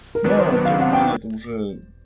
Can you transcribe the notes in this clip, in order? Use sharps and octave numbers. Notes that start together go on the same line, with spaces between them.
A#4
D#3 F#3 B3 D4 B4
C5
B4
F5
F#5
G5